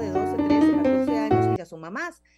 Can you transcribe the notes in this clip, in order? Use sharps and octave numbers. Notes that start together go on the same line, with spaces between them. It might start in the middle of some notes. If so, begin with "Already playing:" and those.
Already playing: F#2 D3
F#4
D4
D4
D#4
D4
C4
D4
A2 F#4